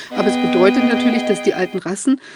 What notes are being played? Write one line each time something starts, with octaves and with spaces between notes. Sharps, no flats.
B3 G#4 D#5 G5